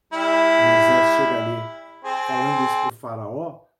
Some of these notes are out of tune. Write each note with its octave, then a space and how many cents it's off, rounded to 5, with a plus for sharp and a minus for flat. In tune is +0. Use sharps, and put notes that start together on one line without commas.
G3 +40 E4 +0
C4 +0 G#4 +35